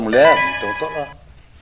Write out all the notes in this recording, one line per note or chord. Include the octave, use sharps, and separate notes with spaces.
D5
B5
G#5